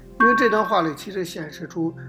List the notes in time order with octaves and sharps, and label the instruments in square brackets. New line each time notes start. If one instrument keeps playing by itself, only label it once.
[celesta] C#6 G6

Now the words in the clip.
因为这段话里其实显示出